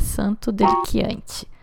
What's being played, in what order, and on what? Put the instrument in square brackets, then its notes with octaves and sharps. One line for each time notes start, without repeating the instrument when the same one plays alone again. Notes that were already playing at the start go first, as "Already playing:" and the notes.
[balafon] F4 F#4 G5 [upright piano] A#5 C#6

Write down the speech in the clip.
santo deliquiante.